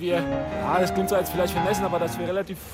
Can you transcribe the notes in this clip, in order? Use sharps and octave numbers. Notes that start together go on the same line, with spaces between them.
C#3
C#5
D#2 D#5
G3 D#5
G3 F5
D#2
D#2
G3
C2 G#5
C2
A#2